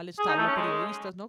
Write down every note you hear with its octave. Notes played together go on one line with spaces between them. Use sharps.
G#4
D#4
A3
C#4
G#3